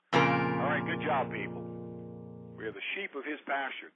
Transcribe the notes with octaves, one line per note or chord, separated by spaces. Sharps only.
F2 A#2 C#3 A#4